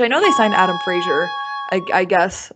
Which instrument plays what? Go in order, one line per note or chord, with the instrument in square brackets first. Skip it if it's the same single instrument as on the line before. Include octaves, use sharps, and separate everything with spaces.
[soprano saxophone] G#5 [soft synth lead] C#6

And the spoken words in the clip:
I know they signed Adam Frazier, I, I guess.